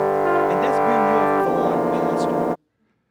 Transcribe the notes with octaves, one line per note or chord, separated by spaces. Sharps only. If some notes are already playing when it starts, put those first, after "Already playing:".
Already playing: G2 D3 G3
F4
G4
E2 D3 F3 A#3